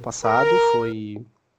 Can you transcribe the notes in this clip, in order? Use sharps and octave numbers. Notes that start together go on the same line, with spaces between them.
A#4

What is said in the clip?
passado, foi